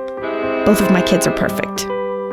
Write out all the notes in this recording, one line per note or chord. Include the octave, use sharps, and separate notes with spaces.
G3 G#3 C4 E4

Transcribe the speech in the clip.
Both of my kids are perfect.